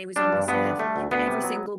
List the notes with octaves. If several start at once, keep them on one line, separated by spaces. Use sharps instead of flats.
G3 D4
G2
G2 B3
D3
G3 A3
D2
D2 B3
C3
F#3